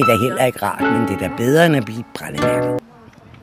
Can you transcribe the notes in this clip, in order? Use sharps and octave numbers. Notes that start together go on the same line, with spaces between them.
E6
C#4 A4 F#6
B2 D4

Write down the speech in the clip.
er da heller ikke rart, men det er da bedre end at blive brændemærket.